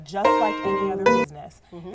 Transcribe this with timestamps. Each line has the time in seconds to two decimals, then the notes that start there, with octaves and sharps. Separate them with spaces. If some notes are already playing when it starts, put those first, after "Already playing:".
0.24 D#4 A#4 C5
0.65 G3
1.06 A#3 B4